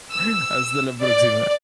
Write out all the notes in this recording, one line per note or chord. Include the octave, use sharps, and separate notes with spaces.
E6
D5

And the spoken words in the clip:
Hasta la próxima.